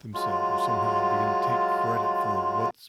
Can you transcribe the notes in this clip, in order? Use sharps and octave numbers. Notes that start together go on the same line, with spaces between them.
F#3 G#3 F4